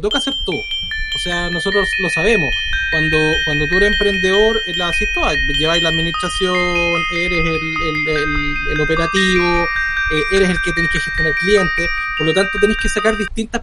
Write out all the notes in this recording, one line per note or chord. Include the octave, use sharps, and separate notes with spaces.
G7
G7
D7
G7
A6
G7
A6
A6
A#6
D#7
D#7
D#7
G7
G6
A#6
D#7
G7
D#7
A#6
G7
D#7
G7
G7
G7
D#7
D#7
A#6
G7
G7
G7
D#6
G7
C7
D#7
D#6
C7
C7
D#7
D#6
C7
G6
D#6
D#7
G6
D6
A#6
D7
D7
G6
G6
D7
G6
G6
A#6
G6
A#6
D7
D#6
D7
D7
F7
G6
G6
G6
D#6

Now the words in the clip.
toca hacer todo. O sea, nosotros lo sabemos. Cuando, cuando tú eres emprendedor, la haces toda. Lleváis la administración, eres el, el, el, el operativo, eh, eres el que tenés que gestionar clientes, por lo tanto tenés que sacar distintas